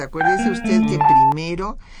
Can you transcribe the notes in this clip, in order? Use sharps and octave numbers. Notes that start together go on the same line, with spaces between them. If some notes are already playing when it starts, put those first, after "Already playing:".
G5
A#3
A3
D3
A5